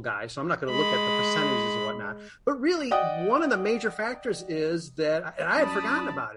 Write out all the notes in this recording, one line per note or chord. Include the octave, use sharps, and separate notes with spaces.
G#3 B5
D5 D#5 F#5 G5 D#6
F#2 D5 A5 B5 D#6